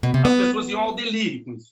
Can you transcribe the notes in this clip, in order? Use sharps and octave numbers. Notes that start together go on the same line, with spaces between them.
B2
C3
B3